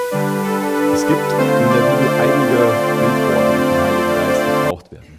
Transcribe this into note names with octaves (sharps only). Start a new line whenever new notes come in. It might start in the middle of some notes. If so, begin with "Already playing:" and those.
Already playing: B4
D3 G3 D4
A4
B4
B4
D3 A3 C4 F4 C5
D5
C5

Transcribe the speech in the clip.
Es gibt in der Bibel einige Bildworte, die für den Heiligen Geist gebraucht werden.